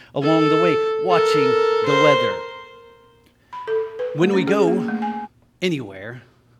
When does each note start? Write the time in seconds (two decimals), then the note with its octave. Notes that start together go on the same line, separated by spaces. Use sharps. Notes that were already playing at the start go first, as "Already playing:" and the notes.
0.22 A4
1.10 A4 A#4
1.86 A#4 C5
3.53 B5
3.68 A4
3.99 B4
4.22 A3
4.34 C#4
4.47 G#4
4.67 A#3
4.88 A3
5.02 G#5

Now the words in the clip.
along the way watching the weather. When we go anywhere,